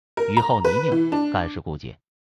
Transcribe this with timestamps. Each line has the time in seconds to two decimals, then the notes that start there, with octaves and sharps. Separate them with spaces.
0.17 A#4
0.37 A#5
0.64 B4
0.92 E3
1.12 D4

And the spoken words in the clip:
雨后泥泞，干湿固结，